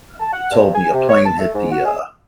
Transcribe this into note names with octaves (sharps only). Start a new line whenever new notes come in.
A5
F#5
G2
G#5
C3
C#5
A5
A3
G#2
F#4
G#4